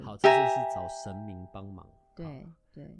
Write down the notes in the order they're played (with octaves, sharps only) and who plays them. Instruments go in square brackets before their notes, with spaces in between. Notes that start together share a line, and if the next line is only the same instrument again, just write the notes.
[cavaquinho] G4 E5 G#5 A#5